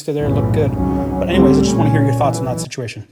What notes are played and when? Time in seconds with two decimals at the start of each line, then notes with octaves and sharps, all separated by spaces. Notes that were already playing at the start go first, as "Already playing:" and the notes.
0.18 B1 F#2 A2 C#3 E3 F3
0.73 G#1 C#2 G#2 F#3 C#4
1.30 C2 G#2 D3 G3 A3 C4
1.63 A#2 C#4
2.15 B1 E3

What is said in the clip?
still there, looked good. But anyways, I just want to hear your thoughts on that situation.